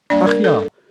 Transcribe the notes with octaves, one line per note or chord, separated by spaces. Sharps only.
G3 A#3 D4 D5
A#4
A4